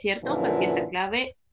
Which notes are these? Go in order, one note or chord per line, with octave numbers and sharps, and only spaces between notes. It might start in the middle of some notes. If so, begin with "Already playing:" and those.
F#2 A#2 D3 E3 F3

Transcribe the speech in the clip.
cierto, fue pieza clave,